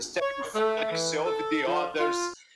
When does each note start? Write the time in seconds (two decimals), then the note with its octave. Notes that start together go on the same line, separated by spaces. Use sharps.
0.21 C#5
0.55 A3
0.91 E3
1.26 A4
1.66 F3
1.99 F4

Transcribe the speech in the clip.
Stereophonic, você ouve The Others.